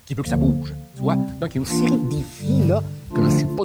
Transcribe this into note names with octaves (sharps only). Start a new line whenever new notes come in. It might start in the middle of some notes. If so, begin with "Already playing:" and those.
D2 D3 F3 A#3
C3 G3 C4
E3 A#3 D4 F4
G2 D3 G3
D3 F3 A3 D4 F4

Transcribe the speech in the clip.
qui veut que ça bouge. Tu vois? Donc, il y a une série de défis, là, que je suis pas